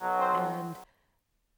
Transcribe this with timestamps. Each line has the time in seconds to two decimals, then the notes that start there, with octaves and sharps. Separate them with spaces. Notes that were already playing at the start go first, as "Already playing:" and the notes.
Already playing: B1 B2 F#3
0.19 C4 C5